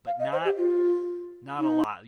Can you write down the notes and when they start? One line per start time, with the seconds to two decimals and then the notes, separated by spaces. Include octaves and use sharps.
0.07 F5
0.19 D#5
0.32 C5
0.45 G4
0.58 F4
1.59 D#4